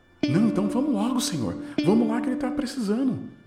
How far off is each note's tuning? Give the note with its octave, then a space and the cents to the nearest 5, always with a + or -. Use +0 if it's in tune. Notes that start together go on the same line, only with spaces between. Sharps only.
D4 -10
D4 +10